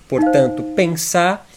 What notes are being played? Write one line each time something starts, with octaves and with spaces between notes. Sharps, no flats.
D#4 C5 F5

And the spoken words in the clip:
portanto, pensar